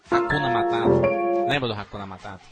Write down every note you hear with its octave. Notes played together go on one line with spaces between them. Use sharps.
A3 F4 A#4 C#5 E6
F#3 F4 G#6 A6
G#3 A#5 B5
F1 F3 G3 C#5
F3 G3 C#5 D7
F3 G#3 G4